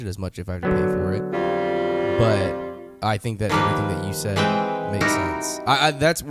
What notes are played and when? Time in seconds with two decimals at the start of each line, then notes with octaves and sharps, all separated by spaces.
0.63 D3 F#3 B3
1.33 F2 G3 F4
3.49 D#3 F3 G3 A#3 B4
4.36 E3 G#3 C4 B4 E5 G5
5.01 G3 D#4 E4 F#4 A#4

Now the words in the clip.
it as much if I have to pay for it. But I think that everything that you said makes sense. I, I that's